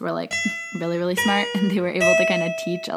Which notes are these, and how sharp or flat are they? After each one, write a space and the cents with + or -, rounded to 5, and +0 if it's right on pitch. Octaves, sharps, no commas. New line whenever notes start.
E5 +30
A#4 +45
E5 -20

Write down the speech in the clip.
were like really, really smart, and they were able to kind of teach a